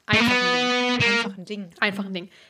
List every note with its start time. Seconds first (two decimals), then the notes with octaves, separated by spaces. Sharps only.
0.13 A3
0.20 A#3
0.28 B3
1.01 A#3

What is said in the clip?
einfachen Dingen. Einfach ein Ding. Einfachen Dingen.